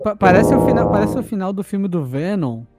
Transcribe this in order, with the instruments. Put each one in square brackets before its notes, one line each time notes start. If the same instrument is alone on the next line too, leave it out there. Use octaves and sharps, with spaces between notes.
[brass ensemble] A#1 E2 G#2